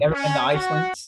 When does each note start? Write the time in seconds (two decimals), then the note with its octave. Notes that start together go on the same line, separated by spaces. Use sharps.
0.13 C#4
0.53 F#4